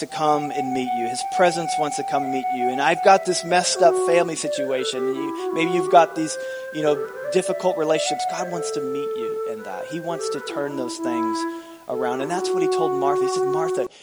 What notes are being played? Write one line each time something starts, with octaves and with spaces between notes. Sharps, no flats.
G5
F#5
G5
F#5
G5
F#5
G5
F#5
G5
F#5
G5
F#5
G5
F#5
G5
F#5
E5
F#5
F#5
F#5
G5
F#5
E5
E5
C5
F#4
D5
C5
B4
A4
G4
E4
F#4
E4
F#4
G4
B4
C5
G4
A4
B4
C5
D5
E5
D5
D5
E5
F#5
F#5
E5
C5
A4
B4
C5
C5
G4
A4
B4
E4
D4
E4
E4
A4
G4
D4
E4
F#4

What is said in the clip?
to come and meet you. His presence wants to come and meet you. And I've got this messed up family situation, and you, maybe you've got these, you know, difficult relationships. God wants to meet you in that. He wants to turn those things around. And that's what he told Martha. He said, Martha,